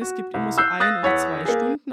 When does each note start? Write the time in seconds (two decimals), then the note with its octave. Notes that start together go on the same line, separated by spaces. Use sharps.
0.01 F#4
0.34 C2
0.58 E6 F#6 G6 C7
0.80 F5 D#6 F#6 A6 A#6
1.03 E2 C#5 F#5 B6
1.45 A#3 G#4